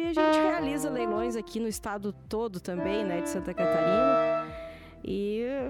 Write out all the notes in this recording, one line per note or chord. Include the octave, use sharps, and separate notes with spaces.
D#4
D#3
F4
D4 E4
D#3 A#3 E5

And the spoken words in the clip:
E a gente realiza leilões aqui no estado todo também, né? De Santa Catarina. E